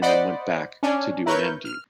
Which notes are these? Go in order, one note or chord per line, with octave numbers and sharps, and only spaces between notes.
C5 D5 D#5 F#5 B5
C#4 D4
E4 A#4 B4 C#5 C#6 G6
F6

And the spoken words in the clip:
and then went back to do an MD.